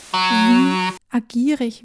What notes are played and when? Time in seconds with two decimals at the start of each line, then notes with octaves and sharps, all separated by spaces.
0.14 F#3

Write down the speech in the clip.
Wie agiere ich?